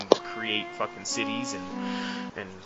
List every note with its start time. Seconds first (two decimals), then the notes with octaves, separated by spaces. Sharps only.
0.11 F4
1.09 C#4
1.70 G3 B3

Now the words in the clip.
and create fucking cities and and